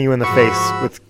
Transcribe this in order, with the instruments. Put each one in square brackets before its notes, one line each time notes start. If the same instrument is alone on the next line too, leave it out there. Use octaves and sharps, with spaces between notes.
[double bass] G#2 F3 [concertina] F#4 B5 E6 [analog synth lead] C#6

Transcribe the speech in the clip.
you in the face with